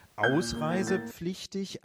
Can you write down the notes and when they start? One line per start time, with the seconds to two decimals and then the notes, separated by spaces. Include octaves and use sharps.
0.23 A#2 G6
0.39 A#2
0.56 A#3
0.71 A2
0.87 A#3 A6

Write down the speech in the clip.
ausreisepflichtig.